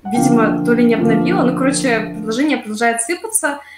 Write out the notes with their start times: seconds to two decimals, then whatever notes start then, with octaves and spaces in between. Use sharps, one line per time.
0.05 F#5
0.14 D3 F3 A#3 G5
0.97 D3 F3 A#3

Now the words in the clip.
видимо, то ли не обновила, ну, короче, предложение продолжает сыпаться,